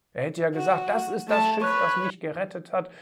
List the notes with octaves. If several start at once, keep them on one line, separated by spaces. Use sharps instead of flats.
F#4
A3 A5
B4 C#5 C#6 F#6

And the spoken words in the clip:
Er hätte ja gesagt, das ist das Schiff, das mich gerettet hat.